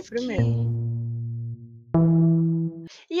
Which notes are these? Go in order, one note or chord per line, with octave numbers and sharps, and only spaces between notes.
A#2
E3